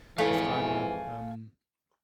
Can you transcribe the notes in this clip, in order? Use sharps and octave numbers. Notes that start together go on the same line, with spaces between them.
F2 G#2 E3 A3 F5 G#5